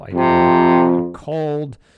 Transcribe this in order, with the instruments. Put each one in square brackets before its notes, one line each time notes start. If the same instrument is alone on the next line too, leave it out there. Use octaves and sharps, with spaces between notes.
[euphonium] F2 [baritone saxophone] C3